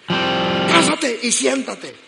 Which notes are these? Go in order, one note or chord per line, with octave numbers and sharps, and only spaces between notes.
F3 G3 C4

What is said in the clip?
Pásate y siéntate.